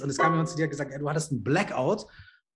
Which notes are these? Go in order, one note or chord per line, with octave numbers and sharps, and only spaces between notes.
F4 G4 C5 F5 C#6 D6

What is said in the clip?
Und es kam jemand zu dir und gesagt, ja, du hattest einen Blackout.